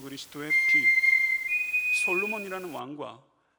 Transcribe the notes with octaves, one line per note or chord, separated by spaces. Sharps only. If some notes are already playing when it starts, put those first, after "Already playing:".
C7
D#7